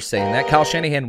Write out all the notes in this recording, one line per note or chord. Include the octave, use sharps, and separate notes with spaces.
G3 A#3 A#4 B4 D#5 F#5 G5 A#5